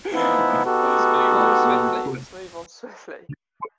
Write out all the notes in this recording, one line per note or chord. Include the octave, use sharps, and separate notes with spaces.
E3 F3 B3 D#4 E4
B3 D#4 F#4 G4 A4